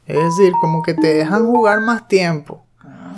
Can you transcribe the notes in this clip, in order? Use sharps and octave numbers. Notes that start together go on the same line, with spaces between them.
B5
A#5
D#4
A#4
A5
G6